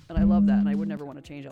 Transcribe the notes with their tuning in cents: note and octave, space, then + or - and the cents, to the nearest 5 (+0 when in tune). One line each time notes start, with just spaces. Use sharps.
G#3 -45